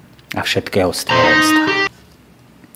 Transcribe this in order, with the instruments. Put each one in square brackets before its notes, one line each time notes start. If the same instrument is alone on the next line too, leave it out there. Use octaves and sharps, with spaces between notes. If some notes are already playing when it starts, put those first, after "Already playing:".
[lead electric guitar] C5 A#5
D#4
G4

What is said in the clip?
a všetkého stvorenstva.